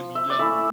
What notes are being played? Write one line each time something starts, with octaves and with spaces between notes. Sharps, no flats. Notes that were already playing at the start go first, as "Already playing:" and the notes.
Already playing: F3
E5
D5
A3 C#4 E4 E5